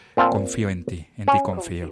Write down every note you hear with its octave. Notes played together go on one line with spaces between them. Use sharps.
A#2 C4 F5 A5
C#4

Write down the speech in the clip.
confío en ti, en ti confío.